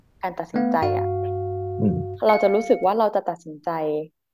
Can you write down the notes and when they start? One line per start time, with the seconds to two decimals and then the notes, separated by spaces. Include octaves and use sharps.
0.54 A3 B3 F5
0.82 G2 F#4 F5
2.29 F5 C#7